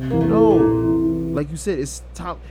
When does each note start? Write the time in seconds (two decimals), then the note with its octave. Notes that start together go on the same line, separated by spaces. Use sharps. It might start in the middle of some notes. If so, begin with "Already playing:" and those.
Already playing: C3
0.10 E2 A#3
0.21 A3
0.35 E3
0.50 A#2
0.58 E3
0.82 E3
1.04 E3